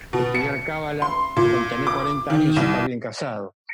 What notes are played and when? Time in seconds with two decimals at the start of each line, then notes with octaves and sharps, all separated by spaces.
0.13 B2
0.35 C#7
1.02 C6
1.36 A#2
1.87 D6
2.30 D#3
2.56 C2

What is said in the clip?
estudiar Cábala con tener 40 años y estar bien casado?